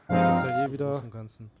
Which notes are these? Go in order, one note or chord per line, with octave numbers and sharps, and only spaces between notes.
G2 F3 G#3 C4 D#4 F5